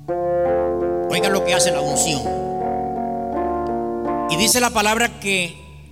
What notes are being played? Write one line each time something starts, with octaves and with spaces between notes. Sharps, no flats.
F3
A3 C4
F3
A3 C4
F#3
A#3 C#4
F#3
A#3 C#4
A#3
D4 F4
A#3
D4 F4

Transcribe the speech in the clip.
Oiga lo que hace la unción. Y dice la palabra que